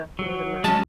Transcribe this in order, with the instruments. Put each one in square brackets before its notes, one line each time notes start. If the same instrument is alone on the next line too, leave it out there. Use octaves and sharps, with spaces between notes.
[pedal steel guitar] F#3
[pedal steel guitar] G#3 C#4 [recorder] A5